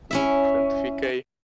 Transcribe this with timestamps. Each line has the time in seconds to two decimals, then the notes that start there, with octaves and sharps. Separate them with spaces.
0.11 C#4 E4 E5